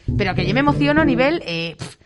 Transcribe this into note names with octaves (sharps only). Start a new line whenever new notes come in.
B2
D3
D3
E3